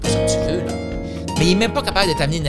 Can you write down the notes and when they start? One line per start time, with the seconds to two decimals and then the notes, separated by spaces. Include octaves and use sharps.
0.04 G#2 F3 A#3 C#4 D#5
0.69 F5
1.28 A#5
1.36 A#2 G#3 C#4 G#5
2.02 A#5